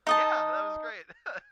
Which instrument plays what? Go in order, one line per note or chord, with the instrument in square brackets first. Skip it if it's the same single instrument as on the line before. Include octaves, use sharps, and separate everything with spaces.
[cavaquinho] D#4 D#5 A5